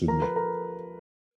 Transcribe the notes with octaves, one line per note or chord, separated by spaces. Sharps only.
F3 A#4 A#5
B4 B5
A#4 A#5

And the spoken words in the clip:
ljudmi.